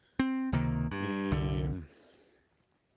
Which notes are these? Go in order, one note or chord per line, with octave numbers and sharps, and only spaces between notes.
C4
C#2 C3 D#3 A#3
G2
C2 D3